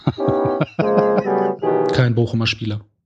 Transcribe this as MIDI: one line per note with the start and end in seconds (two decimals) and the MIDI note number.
0.19 0.57 59
0.19 0.57 61
0.19 0.57 63
0.19 0.57 64
0.19 0.57 67
0.81 1.18 41
0.81 1.18 49
0.81 1.18 56
0.81 1.18 58
0.81 1.18 68
0.81 1.18 72
1.24 1.50 49
1.24 1.50 54
1.24 1.50 55
1.24 1.50 57
1.24 1.50 59
1.24 1.50 68
1.62 1.96 47
1.62 1.96 51
1.62 1.96 52
1.62 1.96 54
1.62 1.96 67
1.62 1.96 68